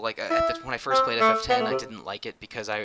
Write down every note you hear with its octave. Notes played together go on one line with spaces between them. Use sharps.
E4
C4
A3
B3
A3
C3